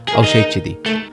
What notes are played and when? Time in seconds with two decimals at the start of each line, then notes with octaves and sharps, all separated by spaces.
0.08 G#4
0.24 D#4
0.86 A3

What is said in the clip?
أو شيء كذي.